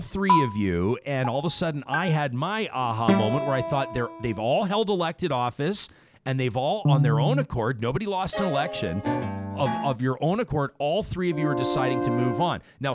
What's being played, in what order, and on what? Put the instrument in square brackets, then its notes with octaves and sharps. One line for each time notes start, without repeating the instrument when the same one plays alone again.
[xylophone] B5
G#5
G#5 G6
[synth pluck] G3 [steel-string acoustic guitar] E4
[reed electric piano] D3
[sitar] C4 G#4 D#5
[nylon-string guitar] D#2 B2 [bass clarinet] D4
[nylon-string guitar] G2 [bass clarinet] A3
[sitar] E3 [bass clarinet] A3 [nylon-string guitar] G#5
[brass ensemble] D4 F4 C5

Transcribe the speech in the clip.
three of you, and all of a sudden, I had my aha moment where I thought they're they've all held elected office, and they've all on their own accord. Nobody lost an election of, of your own accord, all three of you are deciding to move on. Now,